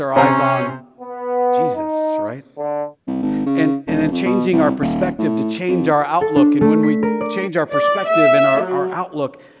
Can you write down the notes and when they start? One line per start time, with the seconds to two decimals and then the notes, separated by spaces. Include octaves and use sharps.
0.16 C3 C#4 C5 A#5
1.01 B3
1.75 D#4
2.58 D3
3.07 C2
3.22 G#1
3.46 C#3
3.87 E1
4.11 F2
4.25 B2
4.52 C2
4.81 D#1
5.18 A2
5.68 F2
6.21 A4
6.36 D4
6.61 A3
6.83 B6
7.03 A#4
7.21 D5
7.71 D5
8.09 E5
8.61 F#3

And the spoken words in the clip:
our eyes on Jesus, right? And, and then changing our perspective to change our outlook. And when we change our perspective and our, our outlook,